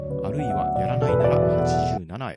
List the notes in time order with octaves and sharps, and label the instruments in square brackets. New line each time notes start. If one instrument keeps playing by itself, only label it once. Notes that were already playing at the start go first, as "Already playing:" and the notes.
Already playing: [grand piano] D2 F#3 C#5 D5
C#3 B4
B3 E5
D2 F#5
E5
F#3
E1 D5
B2
A4
E2 B4
E5
F#3 D5
E1 E5
B2 F#5
E5